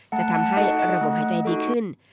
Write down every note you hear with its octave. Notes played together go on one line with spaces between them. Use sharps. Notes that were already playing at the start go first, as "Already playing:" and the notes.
A3 F#5 A5
F#5 A5
D#4 F#4 A4 D#5 F#5
D#5 F#5
A3
D#4 F#4 A4